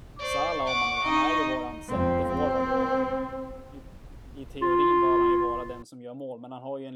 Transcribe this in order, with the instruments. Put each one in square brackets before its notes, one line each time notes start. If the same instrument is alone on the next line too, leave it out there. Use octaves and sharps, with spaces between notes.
[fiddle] C5 D5 [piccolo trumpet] C#6
[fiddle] F#5 D6
[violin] D#4 [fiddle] D#5
[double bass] F2 C4
C4
[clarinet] F4